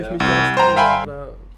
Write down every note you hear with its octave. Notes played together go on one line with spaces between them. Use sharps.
C2
C5 G5 A#5
E5 F5 G5 G#5 B5 C6